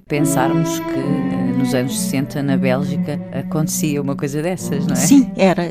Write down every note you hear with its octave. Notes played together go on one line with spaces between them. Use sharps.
C#3 E3 E4
C#3 F#3 C4
B3
B2 F#3 A3
G3
F#3
A2 F3
B2 F#3
A#2 F3 G3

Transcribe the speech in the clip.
Pensarmos que uh, nos anos 60 na Bélgica acontecia uma coisa dessas, não é? Sim, era.